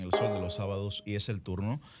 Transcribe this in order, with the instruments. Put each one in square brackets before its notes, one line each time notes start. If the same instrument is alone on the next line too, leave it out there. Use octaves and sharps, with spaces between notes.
[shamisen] G#3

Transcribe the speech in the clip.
el Sol de los Sábados y es el turno